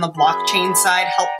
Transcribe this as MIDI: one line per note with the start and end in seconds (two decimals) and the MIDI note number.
0.19 0.88 42
0.19 0.88 68
0.19 0.88 83
0.95 1.36 74
0.95 1.36 78
0.95 1.36 79
0.95 1.36 82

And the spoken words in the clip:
the blockchain side help